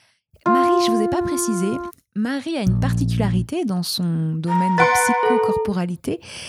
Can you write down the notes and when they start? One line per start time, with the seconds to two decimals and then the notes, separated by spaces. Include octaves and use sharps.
0.46 F4
2.67 A#1
4.49 A#5
4.78 B4 F#5 C6 A6 D7
5.23 A4